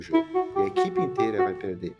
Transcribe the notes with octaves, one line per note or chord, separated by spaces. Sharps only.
E4
F#4
G4
F#4
F#4
G4
F#4